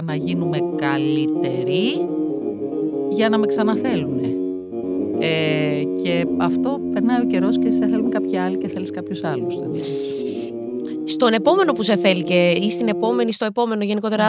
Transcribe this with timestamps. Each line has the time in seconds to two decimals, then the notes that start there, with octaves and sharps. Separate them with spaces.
0.08 F#2
0.20 F2
0.30 F#2
0.41 F3
0.56 F3
0.72 D#3
1.35 F3
1.51 F#3
1.66 F#3
1.83 D#3
1.95 F3
2.07 D#3
2.30 C#3
2.41 A#2
2.50 G#2
2.61 C#3
2.71 D#3
2.82 D#3
2.92 C#3
3.56 B2
3.72 G#2
3.87 F2
3.98 F2
4.08 F#2
4.71 A#2
4.83 F#2
4.99 G#2
5.13 A#2
5.29 G#2
5.46 F#2
6.08 F2
6.17 F#2
6.26 F2
6.72 F2
7.98 F#2
8.61 G#2
9.24 F#3
9.40 F3
9.55 C#3
9.65 D#3
9.74 C#3
10.18 B2
10.28 G#2
10.34 A#2
10.50 A#2
10.66 B2
10.81 D#3
11.39 D#3
11.44 F3
11.56 F#3
11.66 F3
11.91 F3
12.08 D#3
12.23 F3
13.03 F#3